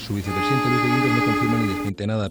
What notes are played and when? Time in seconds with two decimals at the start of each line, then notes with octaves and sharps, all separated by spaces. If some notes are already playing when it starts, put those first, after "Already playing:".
0.24 D4 G#4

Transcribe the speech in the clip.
Su vicepresidente Luis de Guindos no confirma ni desmiente nada.